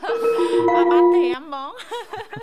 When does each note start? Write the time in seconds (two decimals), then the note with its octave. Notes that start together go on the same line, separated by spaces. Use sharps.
0.09 A#4
0.24 A#4
0.38 F4
0.53 F4
0.68 F4 F5
0.83 F4